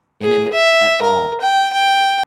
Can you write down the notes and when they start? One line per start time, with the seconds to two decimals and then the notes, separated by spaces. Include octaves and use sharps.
0.23 G#4
0.53 E5
1.02 A#4
1.41 G5
1.72 G5